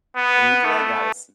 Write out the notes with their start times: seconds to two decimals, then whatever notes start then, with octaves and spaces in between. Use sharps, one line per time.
0.16 B3
0.65 A3